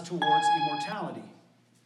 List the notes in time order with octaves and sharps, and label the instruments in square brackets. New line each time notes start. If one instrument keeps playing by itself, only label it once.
[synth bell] G#5